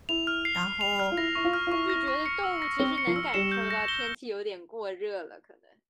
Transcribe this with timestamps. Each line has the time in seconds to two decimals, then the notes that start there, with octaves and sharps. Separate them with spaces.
0.09 E4 F7
0.27 F6
0.45 C7
0.63 F6
0.81 F7
0.99 F6
1.12 F4
1.17 E4 A#6
1.35 E4 C#6
1.44 F4
1.54 F6
1.67 F4
1.72 E4 C#6
1.89 A#6
2.08 C#6
2.26 C#7
2.44 E6
2.62 A#6
2.79 C4 G7
2.98 C#7
3.07 F3
3.16 E6
3.34 G3 E7
3.52 G6
3.71 A#6
3.88 G7